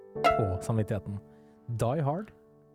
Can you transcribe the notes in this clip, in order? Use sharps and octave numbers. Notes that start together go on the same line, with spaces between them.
E5 F5